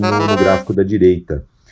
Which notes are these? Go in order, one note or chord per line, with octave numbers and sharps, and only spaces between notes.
F#3
A#3
E3
A3
C4